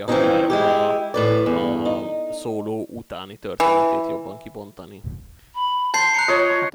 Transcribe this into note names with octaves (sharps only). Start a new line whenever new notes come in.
E3 F3 C4 C#4 D#4 E4
G#3 E4 G4
A2 B4 D5
E2
D#4
E3
B5
A5 C6 G6 C7
A#5 F#6 C#7
F4 C#5 D#5